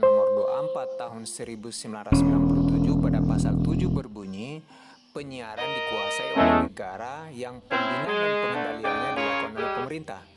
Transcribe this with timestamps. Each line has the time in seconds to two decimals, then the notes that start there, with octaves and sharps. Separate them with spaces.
0.03 C5
2.12 E1 C#4
5.57 A#4 D#5
6.36 E2 G#3 A3 C#4
7.71 C4 C#4 E4
8.06 G#3
8.53 D3 A3
8.83 G#2 C#3 G#3 D5 G5
9.16 C#3 C#4 F4 G#4 A#4 C#5
9.57 G3 G#3 G4